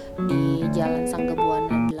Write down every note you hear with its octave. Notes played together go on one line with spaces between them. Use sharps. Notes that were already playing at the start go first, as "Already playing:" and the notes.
F#3
C#3
D2
B3
B3
A4
A#2